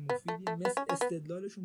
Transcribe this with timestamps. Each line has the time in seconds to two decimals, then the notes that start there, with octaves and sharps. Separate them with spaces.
0.09 B3
0.28 A3
0.47 A3
0.65 B3
0.77 C#4
0.89 C#4
1.01 B3